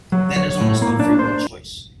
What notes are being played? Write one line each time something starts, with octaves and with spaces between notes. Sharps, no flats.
F#3
C#5
A2
A#3
D4
C5